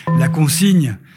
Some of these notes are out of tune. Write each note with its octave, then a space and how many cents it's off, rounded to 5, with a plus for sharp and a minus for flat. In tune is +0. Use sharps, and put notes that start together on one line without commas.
E3 -15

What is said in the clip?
la consigne